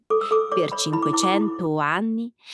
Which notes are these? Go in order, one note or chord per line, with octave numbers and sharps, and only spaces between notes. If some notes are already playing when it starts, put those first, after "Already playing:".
A4 D6
E6
A4 D6
C#5 D6
C#5 B5
E4 B5
D6
E4 D6
D6
E4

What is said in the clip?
Per 500 anni